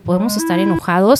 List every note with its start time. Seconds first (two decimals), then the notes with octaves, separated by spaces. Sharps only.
0.09 F#3
0.24 G#3
0.40 E4